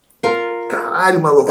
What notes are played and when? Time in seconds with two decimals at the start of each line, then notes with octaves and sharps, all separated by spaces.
0.23 F4 A#4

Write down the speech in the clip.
Caralho, maluco.